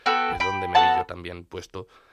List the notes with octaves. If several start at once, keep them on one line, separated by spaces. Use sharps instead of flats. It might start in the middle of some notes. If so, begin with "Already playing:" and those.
B3 F#4 A4 G5 B5
G5 B5
B3 F#4 A4 F#5 A5